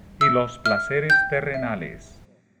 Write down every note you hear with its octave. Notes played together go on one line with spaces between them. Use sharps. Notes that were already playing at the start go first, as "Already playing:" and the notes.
E5 E6
E5 F6
G5 G6
E5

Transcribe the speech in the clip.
y los placeres terrenales.